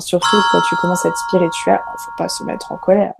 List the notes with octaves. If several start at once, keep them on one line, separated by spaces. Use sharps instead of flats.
A#5 C6 C#6 E6 F6 G#6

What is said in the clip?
Surtout quand tu commences à être spirituel, faut pas se mettre en colère.